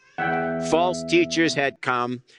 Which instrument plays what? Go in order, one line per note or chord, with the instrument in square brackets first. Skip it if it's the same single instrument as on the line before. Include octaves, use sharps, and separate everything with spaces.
[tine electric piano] E2 E5 [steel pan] F#5 G5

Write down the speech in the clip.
false teachers had come